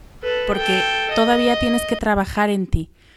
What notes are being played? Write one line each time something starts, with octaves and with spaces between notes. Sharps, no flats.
A4 B4
A4 G5
D#5